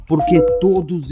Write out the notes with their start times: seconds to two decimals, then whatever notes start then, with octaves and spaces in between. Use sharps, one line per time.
0.19 F5
0.27 D#4
0.35 B4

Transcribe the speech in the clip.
porque todos